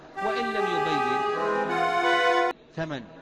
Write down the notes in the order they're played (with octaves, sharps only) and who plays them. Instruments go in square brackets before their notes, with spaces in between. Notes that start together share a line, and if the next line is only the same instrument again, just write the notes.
[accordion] G4
[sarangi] G#4
[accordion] E3 G#3 C4
F4 F#5
[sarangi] B4